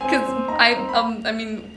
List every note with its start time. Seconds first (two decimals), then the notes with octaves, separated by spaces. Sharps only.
0.01 C4 G#5
0.24 C4
0.48 D#4 A#5
0.72 C4
0.89 B5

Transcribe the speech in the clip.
Because I um I mean